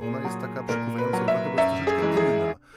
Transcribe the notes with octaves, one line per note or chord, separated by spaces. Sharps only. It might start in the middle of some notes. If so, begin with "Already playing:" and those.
Already playing: A#2 G#4
F#3
A#2 A#4
B4
F#3
E5
F#2 E5
G#4
E3 G#3
G#4